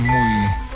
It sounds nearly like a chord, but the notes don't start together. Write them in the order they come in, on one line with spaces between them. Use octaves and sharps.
B6 A5 A6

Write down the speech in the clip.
muy